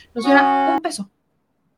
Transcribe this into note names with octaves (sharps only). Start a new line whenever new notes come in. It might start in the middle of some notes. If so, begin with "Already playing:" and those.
C#6
C#4 F#4 D#6